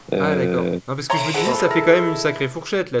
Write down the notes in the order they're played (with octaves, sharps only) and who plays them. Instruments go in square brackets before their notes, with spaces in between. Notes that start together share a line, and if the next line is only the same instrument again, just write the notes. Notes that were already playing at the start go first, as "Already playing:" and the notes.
[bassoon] A3 [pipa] C#5 A#5 C6
[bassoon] F2 [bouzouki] G#3 B4 E5 [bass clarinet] A4 [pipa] F#5
[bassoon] E4 [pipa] A#4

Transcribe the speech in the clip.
Ah Euh, d'accord. Non parce que je me disais ça fait quand même une sacrée fourchette là.